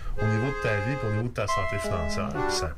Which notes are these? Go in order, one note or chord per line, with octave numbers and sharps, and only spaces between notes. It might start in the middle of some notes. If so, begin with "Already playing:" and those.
G#4 C5
E5 C6
G#3
G3 D4 F#4